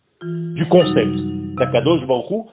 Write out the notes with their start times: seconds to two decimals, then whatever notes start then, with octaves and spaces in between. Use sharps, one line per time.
0.21 E3 F4
0.80 F#2 C3 F#3 G3 D#4 F#4
1.58 C3 F5